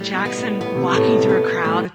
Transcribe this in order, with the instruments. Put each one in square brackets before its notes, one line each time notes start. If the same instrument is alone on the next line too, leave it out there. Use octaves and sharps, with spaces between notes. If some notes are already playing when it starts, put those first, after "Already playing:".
Already playing: [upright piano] A2 [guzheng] G3
[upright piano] B2
[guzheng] B3
[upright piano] A2
[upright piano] A2 [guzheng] B3
[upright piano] C3
B2
[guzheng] A2
[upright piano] B2
C3
[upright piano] B2 [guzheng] B3
[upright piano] A2 [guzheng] G3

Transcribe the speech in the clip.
Jackson walking through a crowd of